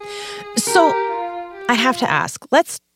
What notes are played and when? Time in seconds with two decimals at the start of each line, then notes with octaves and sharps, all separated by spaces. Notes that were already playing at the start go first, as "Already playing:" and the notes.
Already playing: G#4
0.67 G4 A#4
1.10 F4
1.53 G4
1.82 F4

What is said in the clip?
So I have to ask, let's